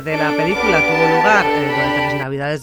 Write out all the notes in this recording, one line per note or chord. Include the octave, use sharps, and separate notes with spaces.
D4 A4 D6
B3 D4 G4 D6
B3 G4 A5
D4 A4
D4 G4 B5